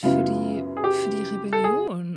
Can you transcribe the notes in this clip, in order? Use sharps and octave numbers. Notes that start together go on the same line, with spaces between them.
F#2 C#3 F#3 B3 E4 F4
G#4
G4
A4
G#4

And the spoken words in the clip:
für die für die Rebellion